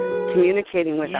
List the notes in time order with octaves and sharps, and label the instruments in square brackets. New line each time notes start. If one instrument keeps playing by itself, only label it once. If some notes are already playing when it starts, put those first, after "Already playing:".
Already playing: [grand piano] F#3 [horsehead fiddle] B4
[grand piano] G#4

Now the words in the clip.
communicating with yeah.